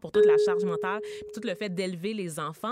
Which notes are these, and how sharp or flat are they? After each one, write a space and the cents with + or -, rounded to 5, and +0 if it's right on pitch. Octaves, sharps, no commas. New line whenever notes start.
G#4 +15